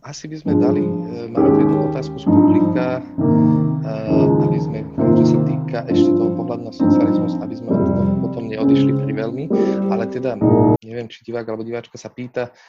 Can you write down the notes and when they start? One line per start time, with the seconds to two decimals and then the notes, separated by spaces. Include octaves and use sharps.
0.46 G2 F3 G#3
1.36 D#2 D#3 G#3 C#4 G4
2.26 G2 F3 C4 D#4
3.18 C3 D#3 A#3
4.07 D#2 C#3 F3 G#3 D#4
4.98 C3 D#3 A#3 F4 C5
5.89 G2 F3 C4 F4
6.79 G2 F3 C4 D#4
7.69 F2 C3 G3
8.60 C#3 G#3 C4
9.50 G3 C4 G4
10.40 C2 A#2 G#3 D#4